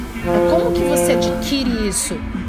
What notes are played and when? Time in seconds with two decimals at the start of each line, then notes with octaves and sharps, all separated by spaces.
0.25 F3
0.64 F3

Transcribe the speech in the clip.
É como que você adquire isso?